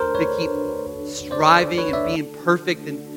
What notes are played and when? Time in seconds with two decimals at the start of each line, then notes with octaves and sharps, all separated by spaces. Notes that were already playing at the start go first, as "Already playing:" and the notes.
Already playing: A#4 C5
0.15 B4 C#5
1.31 C5 D5
1.78 B4 C#5
1.93 D5 E5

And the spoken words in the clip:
to keep striving and being perfect and